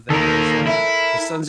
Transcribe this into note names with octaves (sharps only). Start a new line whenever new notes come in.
D#3 A#3 A4 A#4
E4